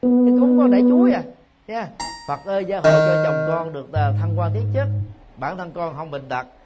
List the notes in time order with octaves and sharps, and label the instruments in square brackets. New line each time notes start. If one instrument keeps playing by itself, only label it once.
[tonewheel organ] B3
[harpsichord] A#5
D#3
[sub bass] G#2